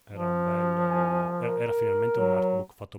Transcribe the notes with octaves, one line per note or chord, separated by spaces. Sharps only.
F3
C2 G#5
A#4
F#3